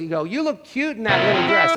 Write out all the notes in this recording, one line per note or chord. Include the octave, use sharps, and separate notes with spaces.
C3 A#3 E4 F4
C4 F4 G#4 A4
E4